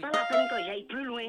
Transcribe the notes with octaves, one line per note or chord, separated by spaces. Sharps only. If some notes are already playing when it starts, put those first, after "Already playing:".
D#5 F5
E5